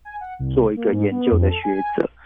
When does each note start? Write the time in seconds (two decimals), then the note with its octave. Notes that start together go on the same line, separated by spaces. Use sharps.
0.05 G#5
0.21 F#5
0.39 C2
0.77 A#3
0.92 G#2
1.11 B3
1.31 F2
1.49 A4
1.63 G#5